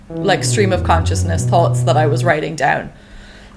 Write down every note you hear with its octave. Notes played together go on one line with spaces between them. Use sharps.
E3
D3
B2
A2
E2
F#2
B2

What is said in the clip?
like stream of consciousness thoughts that I was writing down.